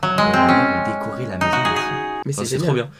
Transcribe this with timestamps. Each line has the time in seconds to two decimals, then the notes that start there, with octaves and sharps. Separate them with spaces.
0.03 F#3
0.18 G#3
0.33 C4
0.49 C#4
1.41 D#4
1.53 F#4
1.65 G#4
1.76 G#4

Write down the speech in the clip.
et ma mère ont décoré la maison de fou. Mais Enfin, c'est trop bien.